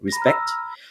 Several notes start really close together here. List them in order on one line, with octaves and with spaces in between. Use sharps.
A#6 B5 A#5 F6 E6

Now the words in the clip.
Respect.